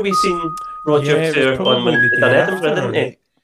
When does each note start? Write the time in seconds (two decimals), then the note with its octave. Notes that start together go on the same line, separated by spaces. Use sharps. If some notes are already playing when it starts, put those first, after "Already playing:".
0.11 D#6
1.65 G7
1.94 G#6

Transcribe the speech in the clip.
We seen Roger Yeah, tour on when they done Edinburgh, didn't they?